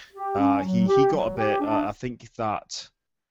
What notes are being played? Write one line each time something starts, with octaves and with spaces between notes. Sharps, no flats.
G4
C#4
F#3
G4
F#3
G4
D4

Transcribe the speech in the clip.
Uh, he he got a bit. Uh, I think that